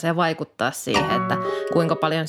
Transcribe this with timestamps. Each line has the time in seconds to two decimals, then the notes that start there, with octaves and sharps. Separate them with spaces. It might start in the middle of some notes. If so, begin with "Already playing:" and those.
0.95 F#4 D5 F5 A5 A#5 D6
1.09 A#2 F#3 C#5 E5
1.45 G4 G#4 D#5